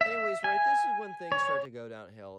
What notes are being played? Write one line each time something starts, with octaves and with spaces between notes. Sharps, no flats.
E5
G#5
C#5